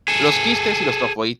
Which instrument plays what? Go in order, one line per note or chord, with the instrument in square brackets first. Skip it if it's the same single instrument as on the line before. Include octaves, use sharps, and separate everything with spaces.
[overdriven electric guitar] G#4 A4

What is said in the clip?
Los quistes y los